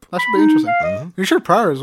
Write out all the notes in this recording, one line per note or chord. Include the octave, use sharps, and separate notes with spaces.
B5
D#4
F5
D#5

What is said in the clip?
That should be interesting. Richard Pryor is.